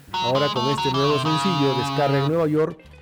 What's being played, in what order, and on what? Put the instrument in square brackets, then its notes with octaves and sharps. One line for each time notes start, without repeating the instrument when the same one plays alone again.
[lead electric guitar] F#3
G#3
A3
F#3
E3
C#3
C3
C#3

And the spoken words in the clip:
Ahora con este nuevo sencillo, Descarga en Nueva York,